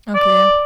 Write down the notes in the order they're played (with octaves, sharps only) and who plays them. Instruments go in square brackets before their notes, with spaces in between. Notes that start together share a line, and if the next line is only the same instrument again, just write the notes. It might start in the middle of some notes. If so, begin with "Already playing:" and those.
[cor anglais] D5